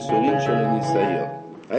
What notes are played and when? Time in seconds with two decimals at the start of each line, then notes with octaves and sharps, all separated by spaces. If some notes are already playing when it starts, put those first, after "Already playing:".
Already playing: C#3
0.09 E3
0.27 C#3
0.46 C#3 E5
0.64 E3
0.83 E3
0.96 B4
1.01 C#3